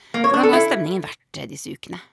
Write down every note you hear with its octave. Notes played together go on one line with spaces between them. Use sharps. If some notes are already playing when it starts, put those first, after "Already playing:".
A#3
C#5
D4
A4
E4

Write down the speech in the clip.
Hvordan har stemningen vært disse ukene